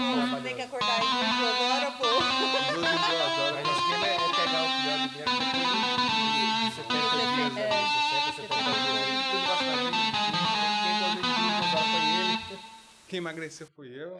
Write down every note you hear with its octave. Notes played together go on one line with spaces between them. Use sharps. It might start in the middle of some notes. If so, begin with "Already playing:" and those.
Already playing: B3
G#3
C4
B3
A3
B3
D4
C4
B3
C4
E4
F4
E4
F4
F4
G#4
E4
F4
F4
D4
C4
B3
C4
C4
B3
A3
B3
B3
A3
B3
D4
D4
C4
B3
C4
D4
C4
B3
A3
G#3
F3
A3
G#3
B3
A3
G#3
F3
A3